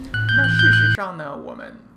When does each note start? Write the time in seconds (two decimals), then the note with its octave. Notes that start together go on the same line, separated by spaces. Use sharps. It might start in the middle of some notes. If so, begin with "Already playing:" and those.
Already playing: C4
0.14 A2 F#6
0.29 G6
0.37 E3
0.44 F#6
0.59 A2 G6
0.73 F#6